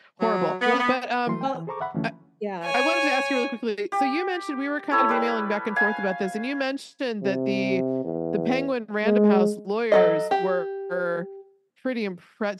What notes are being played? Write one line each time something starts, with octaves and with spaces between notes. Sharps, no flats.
F#3
B3
B3
E3 F#3 C6
G5 G#5
E3
G#4 A4 C5 A#5 C#6 D6
E5 F#5 B5
D2 E3 F3 A3 C#4
C#5 G#5
G4
E4 A4 C#5
G3 B4
F5 G#5
C3
E2
G#3
F#3 A4 D#5
G4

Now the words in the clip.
horrible Well- but um well, I- yeah I wanted to ask you really quickly. So you mentioned we were kind of emailing back and forth about this, and you mentioned that the the Penguin Random House lawyers were, were pretty impressed.